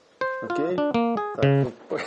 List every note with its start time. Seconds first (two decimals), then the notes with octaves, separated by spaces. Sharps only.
0.21 C5
0.50 F4
0.78 D4
0.94 A#3
1.17 G#4
1.43 C#3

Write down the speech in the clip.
Окей? Так, ну,